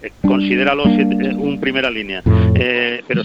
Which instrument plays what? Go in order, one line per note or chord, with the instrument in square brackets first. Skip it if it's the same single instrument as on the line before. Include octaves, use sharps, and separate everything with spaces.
[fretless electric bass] G3 D4
G3 A#3 D4
F2 A2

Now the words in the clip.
eh, considéralo siete, eh, un primera línea, pero